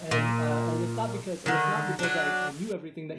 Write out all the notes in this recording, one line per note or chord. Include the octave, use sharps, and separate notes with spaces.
A#2
D3 D#3
F#3 D4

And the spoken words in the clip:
And, uh, and it's not because, and it's not because I, I knew everything that